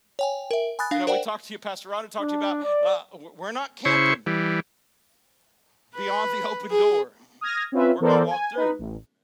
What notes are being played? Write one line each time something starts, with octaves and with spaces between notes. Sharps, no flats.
C#5 G5 G#5
A#4 E5
G#5 B5 D#6 F#6 A6
D4 F5
A#4 C5 D5 F#5 G5
D4
D5
C#3 E4 C5 C#6
E3 G3
B4
G#4
D#6 F6 G#6 A#6
C4 C#4 F4 B4 E5
E3 B3 A4 A#4 C5 D5
G#5
D#4 B4
A1